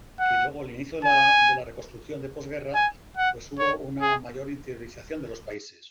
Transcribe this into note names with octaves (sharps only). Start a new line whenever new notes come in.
F#5
G#5
G#5
F#5
C#5
G#4